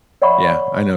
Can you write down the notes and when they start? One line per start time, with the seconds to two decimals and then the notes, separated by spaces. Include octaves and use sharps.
0.22 C#5 D5 E5 F#5 B5 C#6